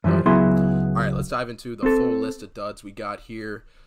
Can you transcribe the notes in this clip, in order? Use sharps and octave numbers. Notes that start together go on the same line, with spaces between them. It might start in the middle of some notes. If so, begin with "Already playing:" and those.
F#2 E3 F3 G3
C#2 F#3 B3 E4 G#4 C6
C4 A4